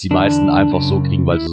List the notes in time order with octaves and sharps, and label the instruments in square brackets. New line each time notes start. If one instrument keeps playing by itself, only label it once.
[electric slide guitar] E2 D3 D4
F#2 C#3
E4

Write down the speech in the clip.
die meisten einfach so kriegen, weil sie